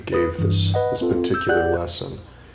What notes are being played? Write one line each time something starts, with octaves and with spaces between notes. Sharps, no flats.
B4 D#6
G2 E3
B4 D#5 F#5
C4 F4 A4
E6 G6
G4 G#4 D5 F#5 F#6 G6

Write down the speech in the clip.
gave this this particular lesson.